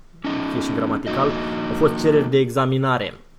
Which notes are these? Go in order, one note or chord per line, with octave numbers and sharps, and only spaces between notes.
C#4 D#4 G#4
A#3 D#4 F#4 D#5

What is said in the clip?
fie și gramatical, au fost cereri de examinare.